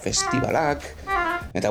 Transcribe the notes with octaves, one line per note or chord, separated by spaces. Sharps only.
G4
F4
G4
F4
E4
F4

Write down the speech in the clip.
festivalak, Eta